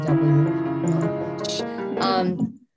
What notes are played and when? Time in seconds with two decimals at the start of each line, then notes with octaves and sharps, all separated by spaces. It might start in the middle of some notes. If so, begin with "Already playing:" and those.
Already playing: D#3
0.08 C#3 E4
0.27 C#3
0.46 F3
0.65 C#3
0.84 F3
1.02 G#3
1.21 F3
1.40 G#3
1.59 A#3
1.78 G3
1.97 A#3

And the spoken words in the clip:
W, Norwich. Um,